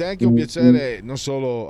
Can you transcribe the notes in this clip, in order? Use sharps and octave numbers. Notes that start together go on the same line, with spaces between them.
A#2
B2